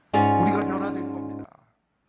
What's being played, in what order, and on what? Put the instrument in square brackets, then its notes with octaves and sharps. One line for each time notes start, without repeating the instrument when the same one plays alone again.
[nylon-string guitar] G#2 C#4 F4 G#4 D5 F#5